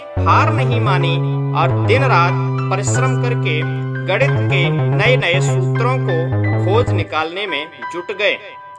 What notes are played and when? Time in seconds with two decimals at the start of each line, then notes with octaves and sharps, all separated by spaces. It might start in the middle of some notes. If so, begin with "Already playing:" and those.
0.17 F#2
0.30 G#2
0.44 A2
0.58 C3
0.72 A2
0.86 C#3
1.63 C3
1.71 A2
1.85 G#2
1.99 C3
2.87 A2
2.96 C3
4.21 C#3
4.36 A2
4.50 C#3
4.64 D#3
4.79 C3
4.92 C#3
5.05 C#3
5.34 C#3
5.48 C3
6.32 G#2
6.53 A2
6.74 G#2
6.87 G#2